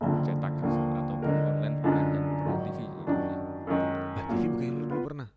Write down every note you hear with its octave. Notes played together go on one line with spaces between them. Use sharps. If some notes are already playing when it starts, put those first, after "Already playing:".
F#1 F2 D3 F3
D#2 D3 F3 A#3
D3 G#3 D#4 A#4
F#2 D3 G#3 D4 F4
G#1 G#2 D#3 F#3
F#2 D#3 F#3 D4
F#2 D#3 G#3
A#2 F#3 A#3
B3 F4 B4